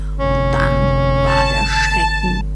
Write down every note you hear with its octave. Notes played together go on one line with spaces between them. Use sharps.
F1 C#4
A5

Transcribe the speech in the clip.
Und dann war der Schrecken,